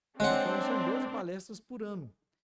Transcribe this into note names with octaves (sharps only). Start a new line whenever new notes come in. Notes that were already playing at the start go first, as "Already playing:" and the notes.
G#3 C4 D4 C#5 F#5 C6 F#6